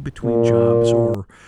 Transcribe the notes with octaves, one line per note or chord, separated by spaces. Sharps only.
A#2